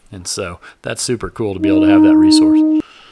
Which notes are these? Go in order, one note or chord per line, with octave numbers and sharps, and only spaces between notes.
D#4